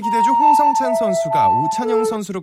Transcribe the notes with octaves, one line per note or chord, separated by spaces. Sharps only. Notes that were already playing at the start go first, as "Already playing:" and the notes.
A#5
A5
E5
A5
A4